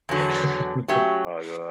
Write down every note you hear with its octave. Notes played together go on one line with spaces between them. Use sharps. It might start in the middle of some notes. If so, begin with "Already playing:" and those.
E2 D3 F#3
F#3 A3 C#4 G4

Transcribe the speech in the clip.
まあ